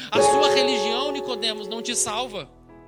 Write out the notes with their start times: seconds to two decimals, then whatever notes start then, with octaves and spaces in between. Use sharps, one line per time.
0.15 F#4 G#4 A4 C#5 G#5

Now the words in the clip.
A sua religião, Nicodemos, não te salva.